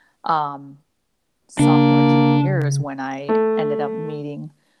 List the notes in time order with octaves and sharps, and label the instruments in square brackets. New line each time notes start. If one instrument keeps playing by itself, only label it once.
[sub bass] C#3 [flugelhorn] A#3 [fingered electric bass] D4
[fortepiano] A3